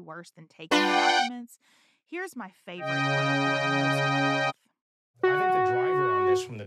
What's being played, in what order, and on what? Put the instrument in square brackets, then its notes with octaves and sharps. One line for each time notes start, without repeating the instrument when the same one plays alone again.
[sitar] D4 F4 B4 [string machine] F#5 G5
[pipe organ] C#3 D#5 G5
[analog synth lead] F#4